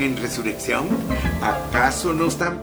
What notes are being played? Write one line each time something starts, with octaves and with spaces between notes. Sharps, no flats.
F3 A3 A#3 C4 C#4
C2 C4 D#5 C6 B6
B1 E2 F3 G#5 G#6 B6
C5 F5 G#5 D6
C#2 B3 D#5 D6 E6
C4